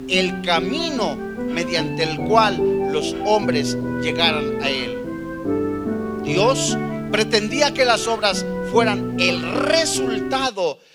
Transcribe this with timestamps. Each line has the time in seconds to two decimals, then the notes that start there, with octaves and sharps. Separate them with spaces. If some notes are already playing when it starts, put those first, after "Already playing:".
Already playing: C3
0.13 F#3 G4
0.54 C3 F#4
0.75 E4
0.96 A3 F#4
1.16 G4
1.36 B3 B4
1.57 C5
1.77 D3 A5
1.98 G5
2.18 E2 F#5
2.29 F#5
2.38 G5
2.58 G3 A5
2.79 G5
3.00 E4
3.20 G5
3.41 B2 B4
3.62 B4
3.81 E2 B4
4.22 A3 A4
4.63 C4 B4
5.04 E3 C5
5.45 G2 A4
5.85 A3 F#4
6.27 D3 E4
6.48 E4
6.67 A3 F#4
6.88 E4
7.08 D3 G4
7.29 A4
7.50 E4 A4
7.62 A4
7.70 G4
7.90 F#4 A4
8.31 F#3 B4
8.72 B2 B4
8.92 A4
9.13 B3 A4
9.25 G4
9.33 F#4
9.54 D4 G4
9.95 C3 F#4